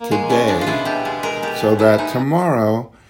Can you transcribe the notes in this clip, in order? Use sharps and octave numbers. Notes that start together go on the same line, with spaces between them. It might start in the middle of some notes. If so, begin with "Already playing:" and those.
Already playing: A#3
G#3
B2 C#4
G#3 D4
F4
G#3 E4
B2 G4
G#3
G#3 A#4
B2 G4
B2
B2 E4
G#3 D#4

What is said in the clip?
today so that tomorrow